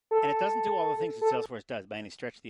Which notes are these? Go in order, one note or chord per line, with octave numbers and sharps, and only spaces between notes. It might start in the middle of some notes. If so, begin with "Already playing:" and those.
A4
A4